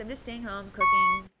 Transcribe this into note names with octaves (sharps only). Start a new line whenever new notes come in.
C#6